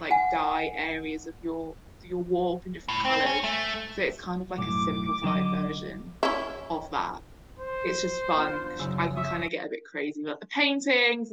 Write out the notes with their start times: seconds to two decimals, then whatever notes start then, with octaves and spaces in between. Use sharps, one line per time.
0.11 F#5 G#5
2.89 A2
3.05 C4
3.26 C#4
3.44 A3
4.58 B1 F#2 A2 D6
5.24 D3 F#3 D#5
6.23 C#4 E4
7.59 C5
8.36 B3 D4 F4
8.79 F#2 C#3 E6
9.15 E5 C6 C#6 D#6